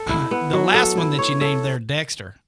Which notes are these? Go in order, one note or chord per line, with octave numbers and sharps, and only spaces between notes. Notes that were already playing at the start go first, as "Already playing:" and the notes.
Already playing: A4
E4
B3
F#3
A4
E4
C#5
A4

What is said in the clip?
The last one that you named there, Dexter.